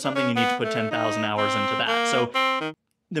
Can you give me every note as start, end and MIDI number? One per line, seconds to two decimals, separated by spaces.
0.04 0.12 62
0.15 0.29 61
0.36 0.54 59
0.64 0.90 57
0.91 1.26 63
1.37 1.80 60
1.87 2.23 58
2.35 2.56 60
2.60 2.68 51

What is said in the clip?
something, you need to put 10,000 hours into that. So the